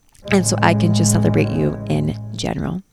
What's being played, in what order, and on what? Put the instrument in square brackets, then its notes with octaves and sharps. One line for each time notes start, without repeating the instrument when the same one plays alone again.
[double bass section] A1 A2 C#3 G#3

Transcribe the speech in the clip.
And so I can just celebrate you in general.